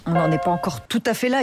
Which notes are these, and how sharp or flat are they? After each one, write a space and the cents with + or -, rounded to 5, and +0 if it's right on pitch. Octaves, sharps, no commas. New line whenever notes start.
C5 +35 F5 +0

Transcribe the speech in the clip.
On n'en est pas encore tout à fait là.